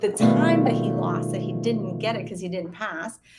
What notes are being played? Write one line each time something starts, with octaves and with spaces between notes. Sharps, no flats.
B2 D#3 F3 G3 A3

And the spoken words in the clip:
the time that he lost that he didn't get it because he didn't pass.